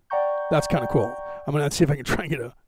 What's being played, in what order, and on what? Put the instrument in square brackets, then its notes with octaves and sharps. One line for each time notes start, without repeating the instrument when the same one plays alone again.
[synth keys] D5 F#5 G5 A#5 C#6 G6